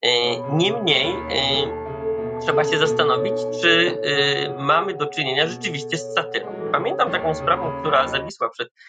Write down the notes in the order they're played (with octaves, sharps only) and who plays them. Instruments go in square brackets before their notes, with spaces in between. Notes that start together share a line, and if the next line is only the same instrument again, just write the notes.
[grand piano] B2 [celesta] C#5
[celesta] B5
[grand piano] C#3
[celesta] C#5
[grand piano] C#3 [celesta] C#5
[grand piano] D#2 D#3 [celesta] C#5
[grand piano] D#2 D#3 [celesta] B5
[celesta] C#5
[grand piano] B2 [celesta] G#5
[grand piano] D#2 D#3 [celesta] A4
[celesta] A5
[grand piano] C#3 [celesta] E5
[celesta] A4
[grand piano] B2 [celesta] E5
[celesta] A5
[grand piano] C#3 [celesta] A4
[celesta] A5
[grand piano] B2 [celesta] A4
[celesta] A4
[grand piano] B2 [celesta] C#5
[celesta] D#4
D#4
A4
D#4
C#5
[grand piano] C#3 [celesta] F#5
[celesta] F#5
[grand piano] C#3 [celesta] G#4
[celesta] G#4
G#4
F#5
F#5
G#4
[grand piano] B2 [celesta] F#5
[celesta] A4
A4
C#5
A4
F#5
[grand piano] G#3 [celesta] F#5
[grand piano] F#3
[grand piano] E3 [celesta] A4
[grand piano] D#3
[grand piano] C#3 [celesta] C#5
[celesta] C#5
[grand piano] D#2 D#3 [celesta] C#5
[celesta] C#5
[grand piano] C#3 [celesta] C#5
[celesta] B5
[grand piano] C#3
[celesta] B5
[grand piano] D#2 D#3
[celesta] B5
[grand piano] F#3 [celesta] D#5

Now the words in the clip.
Niemniej trzeba się zastanowić, czy y, mamy do czynienia rzeczywiście z satyrą. I pamiętam taką sprawę, która zawisła przed